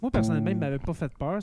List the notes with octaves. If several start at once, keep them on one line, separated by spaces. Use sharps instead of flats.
A2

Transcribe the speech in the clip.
Moi, personnellement, il ne m'avait pas fait peur.